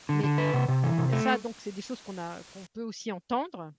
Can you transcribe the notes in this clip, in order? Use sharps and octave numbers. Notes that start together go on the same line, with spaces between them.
D3
D3
B4
C3
C3
E3
C3
A3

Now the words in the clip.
Mais ça, donc, c'est des choses qu'on a, qu'on peut aussi entendre.